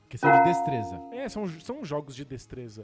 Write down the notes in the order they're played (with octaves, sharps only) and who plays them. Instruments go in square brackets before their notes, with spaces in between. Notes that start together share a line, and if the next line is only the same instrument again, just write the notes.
[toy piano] C#4 F4 A#4 F5 F#5 A#5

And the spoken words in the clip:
Questão de destreza. É, são, são jogos de destreza.